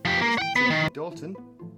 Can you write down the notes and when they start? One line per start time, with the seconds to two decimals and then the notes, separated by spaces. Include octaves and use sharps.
0.05 F3 G4
0.21 A#3
0.38 F#5 G5
0.56 B3
0.70 D#3